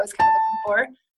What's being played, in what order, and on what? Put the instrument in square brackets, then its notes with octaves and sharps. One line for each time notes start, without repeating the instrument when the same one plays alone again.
[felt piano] A5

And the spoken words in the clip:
was kind of looking for.